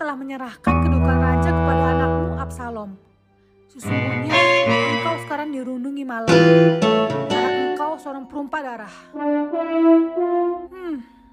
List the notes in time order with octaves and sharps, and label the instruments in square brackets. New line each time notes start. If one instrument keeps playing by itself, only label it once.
[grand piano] E2 C#6 D#7
[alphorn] E3
[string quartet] G#2 B2
F4 C#5
A#2 B5
[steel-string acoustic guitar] E3 F4 G4 B4
A3 C#5
C#3
D4 F#4
[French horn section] D4
E4
F4